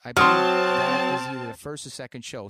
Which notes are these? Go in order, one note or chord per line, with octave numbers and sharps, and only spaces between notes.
F#3 C4 A5 C6 D#6 F6